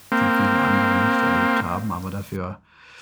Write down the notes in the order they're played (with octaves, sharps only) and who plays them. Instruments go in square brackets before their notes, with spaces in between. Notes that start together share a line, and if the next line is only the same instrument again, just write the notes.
[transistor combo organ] A#3 C4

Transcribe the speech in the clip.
die viele andere nicht erlebt haben, aber dafür